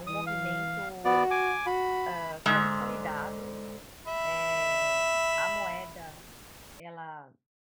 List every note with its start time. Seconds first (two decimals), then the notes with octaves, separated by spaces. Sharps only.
0.07 E3 D#6
0.26 F5
1.05 B3 F#4 D5
1.31 G#5 D6
1.66 F#4 B5
2.46 G#2 D3 G#3 E5
4.07 E5 B5